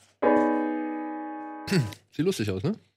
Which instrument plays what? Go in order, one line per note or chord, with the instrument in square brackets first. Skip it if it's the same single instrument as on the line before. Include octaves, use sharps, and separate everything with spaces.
[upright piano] B3 D#4 G#4 C#5 D5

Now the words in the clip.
Sieht lustig aus, ne?